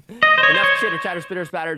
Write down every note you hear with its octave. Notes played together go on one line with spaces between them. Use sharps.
D#5
C5
C#5
C5
C#5